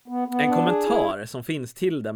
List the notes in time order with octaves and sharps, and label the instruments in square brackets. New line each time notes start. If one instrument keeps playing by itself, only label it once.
[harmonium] B3
B3
D4
G#4
E4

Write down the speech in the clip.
en kommentar som finns till den.